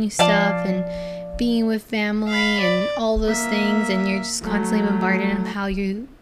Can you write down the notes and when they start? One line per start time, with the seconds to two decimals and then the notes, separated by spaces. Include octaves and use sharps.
0.19 F3 D5 F5 A5
2.28 F5 B5
2.61 D5
3.25 A#3 E5
4.42 F#3 A3